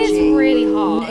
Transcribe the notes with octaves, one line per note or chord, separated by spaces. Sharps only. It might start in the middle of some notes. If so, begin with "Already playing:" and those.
Already playing: D#4 G#4 F#5
D#4
B4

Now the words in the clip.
This is really hard.